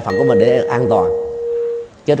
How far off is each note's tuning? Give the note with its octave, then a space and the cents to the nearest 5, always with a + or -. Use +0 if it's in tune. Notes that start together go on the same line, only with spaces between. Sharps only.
A#4 +15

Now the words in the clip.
phận của mình để an toàn. Kết